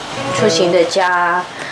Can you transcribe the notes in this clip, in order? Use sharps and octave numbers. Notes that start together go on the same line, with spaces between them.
C#4
F#3
E3